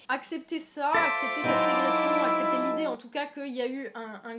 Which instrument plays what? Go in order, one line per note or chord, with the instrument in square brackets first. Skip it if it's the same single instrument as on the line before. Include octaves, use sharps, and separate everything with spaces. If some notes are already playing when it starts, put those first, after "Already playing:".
[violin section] F4 C5 D6 [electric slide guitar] A4 E5
[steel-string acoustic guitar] F#3 G#3 D#4 [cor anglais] E4